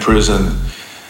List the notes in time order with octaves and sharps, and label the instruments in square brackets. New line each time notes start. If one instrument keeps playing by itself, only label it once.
[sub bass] F1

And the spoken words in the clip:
prison